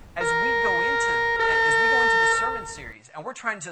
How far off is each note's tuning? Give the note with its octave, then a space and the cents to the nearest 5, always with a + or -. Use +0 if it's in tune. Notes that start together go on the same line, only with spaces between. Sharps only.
A#4 +0
A#4 -45